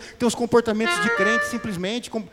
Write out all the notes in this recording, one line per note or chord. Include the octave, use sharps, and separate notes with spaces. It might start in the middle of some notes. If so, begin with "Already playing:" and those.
F4
G#4
A#4
D5